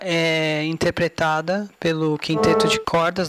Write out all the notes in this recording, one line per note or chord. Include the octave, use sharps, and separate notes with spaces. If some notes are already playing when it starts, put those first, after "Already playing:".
G#2 A3 A4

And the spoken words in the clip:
é interpretada pelo quinteto de cordas